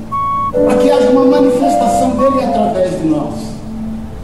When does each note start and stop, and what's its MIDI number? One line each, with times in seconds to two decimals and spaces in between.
0.12 0.49 85
0.54 1.58 71
1.61 2.05 77
2.18 2.39 85
2.48 2.71 77